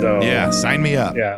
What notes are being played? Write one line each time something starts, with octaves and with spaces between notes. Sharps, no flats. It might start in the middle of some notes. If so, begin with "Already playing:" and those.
Already playing: F#3 A#3 D#4 C5
A#2 F#3 A#3 D4 D#5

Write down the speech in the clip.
So- yeah, sign me up. Yeah.